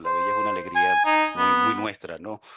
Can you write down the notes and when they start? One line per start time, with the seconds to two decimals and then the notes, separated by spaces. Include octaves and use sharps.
0.06 C5
0.76 G#5
1.05 D#4
1.37 B3